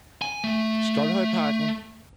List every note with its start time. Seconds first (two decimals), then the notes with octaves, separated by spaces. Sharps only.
0.22 G#5
0.44 A3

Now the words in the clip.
Skoldhøjparken,